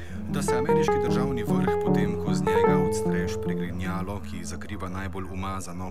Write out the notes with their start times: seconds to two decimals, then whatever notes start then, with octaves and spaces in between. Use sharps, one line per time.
0.10 F#2
0.29 D#3 G3
0.48 F#2 A4
0.69 D#3 G3 A#4
0.88 F#2 G#4
1.08 D#3 G3
1.28 F2
1.47 D3 F#3
1.67 F2 G#4
1.87 D3 F#3
2.08 F2
2.27 D3 F#3
2.47 F2 A4
2.55 A#4
2.64 D3 F#3 A4
2.86 G#2
3.05 F3
3.26 G#2
3.46 F3
3.66 G#2
3.85 F3